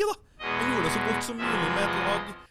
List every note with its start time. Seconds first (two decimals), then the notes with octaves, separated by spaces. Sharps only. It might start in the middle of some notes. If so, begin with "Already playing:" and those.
0.39 E2 B2 G#3 D#5
1.38 E2 C3 F3 G#3 E5
1.87 D#5